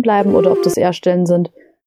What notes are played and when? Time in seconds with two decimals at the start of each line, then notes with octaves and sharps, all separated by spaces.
0.19 A4
0.27 G4
0.56 F4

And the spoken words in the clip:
bleiben oder ob das eher Stellen sind,